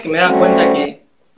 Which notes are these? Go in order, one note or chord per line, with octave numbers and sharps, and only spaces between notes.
F#3 G3 A3 C4 C#4 F#4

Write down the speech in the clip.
que me da cuenta que